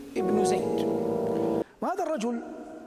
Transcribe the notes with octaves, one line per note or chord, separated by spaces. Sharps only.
A#1 A2 E3 G3 A#3 F#4
G#4